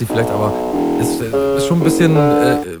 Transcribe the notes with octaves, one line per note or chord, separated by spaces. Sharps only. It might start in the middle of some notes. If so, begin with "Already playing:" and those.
B1
E1
C#3
F#1
D3